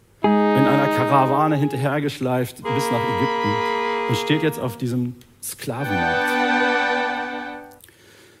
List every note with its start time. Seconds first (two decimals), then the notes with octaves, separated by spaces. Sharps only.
0.24 G#3 D#4 G#4
2.65 A#3 G#4 B5
5.80 B3 D4 B4 F#5 G5 A5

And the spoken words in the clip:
in einer Karawane hinterhergeschleift bis nach Ägypten und steht jetzt auf diesem Sklavenmarkt.